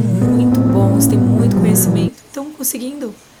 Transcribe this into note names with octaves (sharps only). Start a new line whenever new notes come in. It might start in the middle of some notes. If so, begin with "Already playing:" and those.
Already playing: A#2
A2 B3
A2 C4
C4
A2 C#4
A#2 B3
A#2 G3
F3
A#2 F#3
E3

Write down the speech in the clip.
muito bons, têm muito conhecimento, estão conseguindo